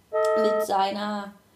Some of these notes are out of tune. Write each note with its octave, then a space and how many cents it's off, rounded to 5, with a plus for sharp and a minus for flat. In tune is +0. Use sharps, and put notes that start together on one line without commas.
A4 +0 D#5 +25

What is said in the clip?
mit seiner